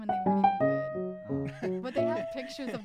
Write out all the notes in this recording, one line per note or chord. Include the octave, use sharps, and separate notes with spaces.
F#5
G3 G#5
G5
C#3 D#5
F#3
C#3
F#3
A#2 E5